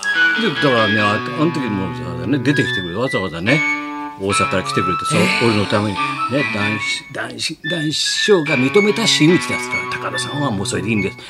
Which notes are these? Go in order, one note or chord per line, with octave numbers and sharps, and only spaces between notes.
G#6
E3 F#6
D3
E3 G#6
D3
B2
G#6
A6
B6
D3 C#7
C#3 E6
D6
E6
D3
C#3 D6
E6
A2 B6
C#3 A6
C#7
A6
G#6
A6
G#6
C#3 D7
C#7
C#3
C#7
B6
C#7
B2 B6
C#7
C#7
A6
C#7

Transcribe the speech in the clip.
でだからねああの時もさ、ね、出てきてくれてわざわざね大阪から来てくれてさ、俺のために。ね男子男子男子師匠が認めた真打ちですから高田さんはもうそれでいいんです。